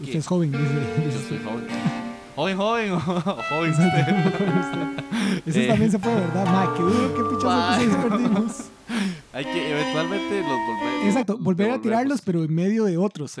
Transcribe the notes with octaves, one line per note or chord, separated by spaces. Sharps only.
G3 A#3 A4
D3
C3 F3 G3 A#3 D4 F4
E5
F#5
G4
C#4
B2 E3 A#3 C5 G5
D3 A#3 F#5 A5 C#6 D6
G2
A3 C4 C#4 G4
C4 D#4
C4 B5
E4
A#5
D4 B4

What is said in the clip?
Usted es joven, dice. dice Yo soy usted. joven. Joven, joven, o joven usted. joven usted. Eso Eh. también se fue, ¿verdad? Ma, qué duro, qué pichazo episodios perdimos. Hay que eventualmente los volver. Exacto, los volver a tirarlos, pero en medio de otros, Sí.